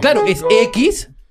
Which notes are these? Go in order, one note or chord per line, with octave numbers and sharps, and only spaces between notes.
G#4
B4